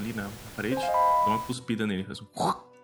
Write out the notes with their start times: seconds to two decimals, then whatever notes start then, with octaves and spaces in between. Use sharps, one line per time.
0.71 C5
0.77 G#5
0.83 F5
0.89 D#5
0.94 B5